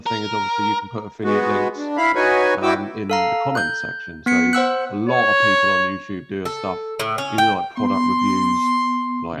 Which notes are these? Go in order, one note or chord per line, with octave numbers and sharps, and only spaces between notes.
A#4
G#3 B3 F#4
D4
E4 F5 B5
D#4 F#4 B4 C#5 G#5
E4 F#4 G5 D6 E6
A4 F5 A#5
F#6 G6
B3 B6 C#7
C5 F#5 E6 F#6
C#5
A4
A2
C#4
G5
B3 C6